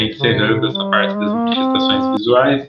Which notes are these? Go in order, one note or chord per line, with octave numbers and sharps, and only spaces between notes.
C#3
C3
G3
G#3
A#3
C4